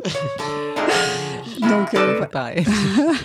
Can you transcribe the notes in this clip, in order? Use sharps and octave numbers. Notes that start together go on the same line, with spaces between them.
C#5
D3 A4
A#2 G#3 A3 C4 D4 D#4
F3 C#4 G#4 F#5
F2 C3 G#3 E4
C4 C#4 D#4 A4 B4 D5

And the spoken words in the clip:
Donc, euh, peu voilà. pareil.